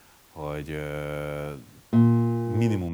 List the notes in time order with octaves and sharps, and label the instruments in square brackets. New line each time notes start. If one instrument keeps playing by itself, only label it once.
[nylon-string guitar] A#2